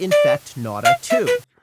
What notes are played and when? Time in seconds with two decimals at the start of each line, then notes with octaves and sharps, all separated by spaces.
0.11 D5
0.85 F5
1.10 E5
1.27 B4